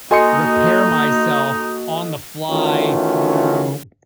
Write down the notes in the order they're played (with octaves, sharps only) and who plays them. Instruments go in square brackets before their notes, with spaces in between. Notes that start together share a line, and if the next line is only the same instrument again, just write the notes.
[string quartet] A#3 [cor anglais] D#4 [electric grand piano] F#4 A4 D#5 [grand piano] G#5 C6 C#7
[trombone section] D#3 E3 A3 C#4 F4 F#4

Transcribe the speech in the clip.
repair myself on the fly through